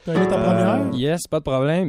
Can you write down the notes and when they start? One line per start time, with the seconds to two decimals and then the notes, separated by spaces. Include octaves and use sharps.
0.15 A2 F#3 G#4 D5